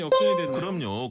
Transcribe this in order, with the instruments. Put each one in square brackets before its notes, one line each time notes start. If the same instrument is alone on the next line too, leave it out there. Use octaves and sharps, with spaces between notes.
[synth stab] C5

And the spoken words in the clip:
역전이 됐네요. 그럼요.